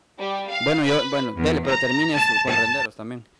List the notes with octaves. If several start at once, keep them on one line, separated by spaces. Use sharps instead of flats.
G3
F5
B4
E2
A#5
A5
A5